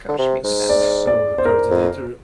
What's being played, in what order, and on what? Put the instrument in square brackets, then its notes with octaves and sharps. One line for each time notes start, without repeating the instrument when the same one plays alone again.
[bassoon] D3
C3
G#2
[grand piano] D5
D5
C5
A#4
[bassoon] F2